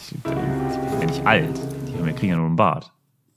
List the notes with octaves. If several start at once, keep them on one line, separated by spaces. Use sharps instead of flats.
C#2 E4
F#4
F4
C3
G4
C#2
G4
E3 G#4
C#2
C3
C#2 A4
B2
A4
B2